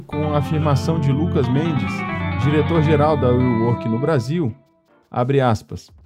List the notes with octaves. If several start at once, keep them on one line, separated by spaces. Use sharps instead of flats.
F#2 D#3 F#3 D4
C4
C4
F#2 D#3 F#3 C4
G3
G#3
A3
F#2 C#3 F3
F#2 C#3 F3
A2 E3 G3 A#3
B3
C4
A2 E3 G3 C#4
G4
F#4
F#2 D3 F3 E4
D4
C#4
F#2 D3 F3 B3
A#3
D4
C#4
F#2 C#3 F#3 A3 D4
D4
D4
F#2 C#3 F#3 A3
G2 D3 F#3 E4